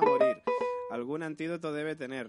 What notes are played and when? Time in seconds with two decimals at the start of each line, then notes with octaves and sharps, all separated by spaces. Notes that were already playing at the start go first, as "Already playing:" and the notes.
0.02 A4
0.06 B4
0.21 D#5
0.47 B4
0.61 B4